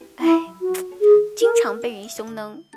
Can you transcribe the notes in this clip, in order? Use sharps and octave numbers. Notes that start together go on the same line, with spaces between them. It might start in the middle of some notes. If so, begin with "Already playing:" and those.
E4
F#4
G#4
A#4